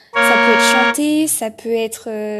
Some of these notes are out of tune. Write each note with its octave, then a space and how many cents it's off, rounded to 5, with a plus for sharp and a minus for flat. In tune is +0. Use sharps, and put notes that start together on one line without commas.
A#3 +0 A#4 +0 C#5 +0